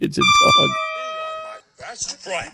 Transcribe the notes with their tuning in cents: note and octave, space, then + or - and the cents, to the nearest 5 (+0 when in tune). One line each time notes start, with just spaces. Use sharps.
D6 +5
D#5 +35